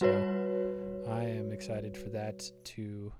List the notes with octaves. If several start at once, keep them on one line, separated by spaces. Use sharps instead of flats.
G3 F#4 B4 C#5